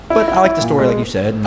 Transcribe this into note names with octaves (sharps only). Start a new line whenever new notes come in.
E4
E4
E4
A#2
G#3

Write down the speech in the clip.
But I like the story, like you said.